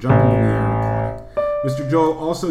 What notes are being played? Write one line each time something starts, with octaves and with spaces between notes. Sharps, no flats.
A1
D5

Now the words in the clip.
jumping in the air and applauding. Mr. Joel also